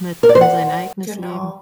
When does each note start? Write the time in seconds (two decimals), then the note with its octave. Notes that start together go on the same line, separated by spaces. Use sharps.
0.23 A#4
0.29 D5
0.35 C5
0.41 F#5